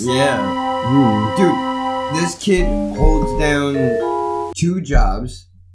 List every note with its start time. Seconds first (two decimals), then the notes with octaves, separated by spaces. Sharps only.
0.07 C4 B5
2.58 G#3 D4 D5
2.94 G#4 C5 A#5
3.74 A4 A#4 E5
4.00 F4 G#4 F5 G#5 B5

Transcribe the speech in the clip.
Yeah. Mm, Dude, this kid holds down two jobs,